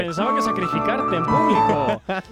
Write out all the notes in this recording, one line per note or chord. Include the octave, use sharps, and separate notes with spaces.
E6
A3 D4
C#6
B2 D6
E6
A3 D4
D6
B2 D6
E6
D6
A3 D4 B5
A1 A5